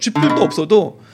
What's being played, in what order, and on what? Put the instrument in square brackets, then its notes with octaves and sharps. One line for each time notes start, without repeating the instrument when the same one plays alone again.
[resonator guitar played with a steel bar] D3
G#2
B2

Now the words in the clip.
쥐뿔도 없어도